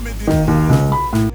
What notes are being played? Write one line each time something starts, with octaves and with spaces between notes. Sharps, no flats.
D#3
D#2
C#2
B5
A2